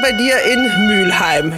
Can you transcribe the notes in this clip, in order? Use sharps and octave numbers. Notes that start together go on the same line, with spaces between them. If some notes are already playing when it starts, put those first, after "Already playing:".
Already playing: F#5
F#5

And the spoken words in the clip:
bei dir in Mülheim.